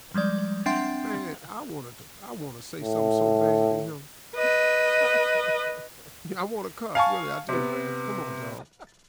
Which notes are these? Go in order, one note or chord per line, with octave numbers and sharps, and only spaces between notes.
F3 G3 G#3 D5
C4 D4 E5 F#5 G5 C6
A2
B4 D#5
F5 G#5 A5 C#6
C3 B3